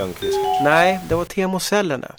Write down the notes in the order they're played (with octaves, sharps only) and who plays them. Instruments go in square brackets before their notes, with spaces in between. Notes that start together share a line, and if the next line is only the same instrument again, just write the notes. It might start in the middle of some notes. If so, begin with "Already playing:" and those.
[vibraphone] G4
G#5
F#5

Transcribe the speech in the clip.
Lundqvist kanske? Nej, det var Teemu Selänne.